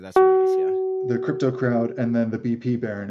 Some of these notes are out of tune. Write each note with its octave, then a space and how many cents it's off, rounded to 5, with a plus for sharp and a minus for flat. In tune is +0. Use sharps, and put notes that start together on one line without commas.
F#4 +35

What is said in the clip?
That's what it is. Yeah. The crypto crowd, and then the BP Baron.